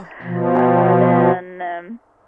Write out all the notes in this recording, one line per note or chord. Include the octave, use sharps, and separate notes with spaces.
B2 F3